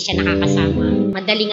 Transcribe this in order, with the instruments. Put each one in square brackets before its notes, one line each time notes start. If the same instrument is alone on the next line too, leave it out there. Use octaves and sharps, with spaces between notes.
[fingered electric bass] E2 [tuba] G2
[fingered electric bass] G3
C#3
E2
[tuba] G#2 [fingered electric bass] B3
[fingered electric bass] G3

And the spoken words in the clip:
siya nakakasama. Madaling